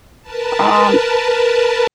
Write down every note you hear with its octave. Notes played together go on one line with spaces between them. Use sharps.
A#4 B4 A5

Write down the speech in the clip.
啊。